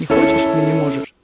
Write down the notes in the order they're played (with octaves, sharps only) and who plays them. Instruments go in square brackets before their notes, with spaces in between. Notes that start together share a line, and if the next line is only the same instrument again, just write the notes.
[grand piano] C#4 E4 A4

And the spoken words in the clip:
не хочешь или не можешь.